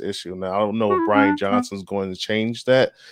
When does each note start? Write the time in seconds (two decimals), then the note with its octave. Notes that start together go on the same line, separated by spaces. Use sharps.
0.90 F#4
0.99 E4
1.15 C#4
1.25 D4
1.52 B3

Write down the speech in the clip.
issue. Now, I don't know if Brian Johnson's going to change that